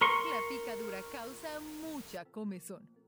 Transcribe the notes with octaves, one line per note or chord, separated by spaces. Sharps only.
A#4 C6 C#6